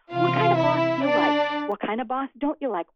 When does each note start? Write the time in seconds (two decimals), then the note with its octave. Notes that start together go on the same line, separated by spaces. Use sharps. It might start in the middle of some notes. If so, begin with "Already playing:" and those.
0.12 C3 E3 F4 F5
0.58 E4 E5
1.04 D4 D5